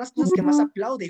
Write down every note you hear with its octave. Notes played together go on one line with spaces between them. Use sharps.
D#4
F#3
F#4
F#3
D4